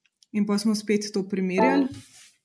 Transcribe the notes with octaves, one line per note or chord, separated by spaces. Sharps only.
F#3 E4 A4 E5 A5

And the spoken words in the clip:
In pa smo spet to primerjali.